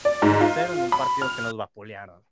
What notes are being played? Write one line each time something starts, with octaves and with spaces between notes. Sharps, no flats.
D5
G#2
F4
B5
F6